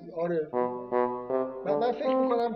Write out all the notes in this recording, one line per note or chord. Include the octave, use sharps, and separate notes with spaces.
B2
B2
C3
D3
C4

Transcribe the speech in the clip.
آره. من, من فکر می‌کنم